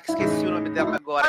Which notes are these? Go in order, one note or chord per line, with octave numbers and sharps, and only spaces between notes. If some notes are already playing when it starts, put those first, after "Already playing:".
E4
A2 E3 G#3 C#4 D#4 G#4
F#3 A3 D#4 E4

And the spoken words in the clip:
que esqueci o nome dela agora.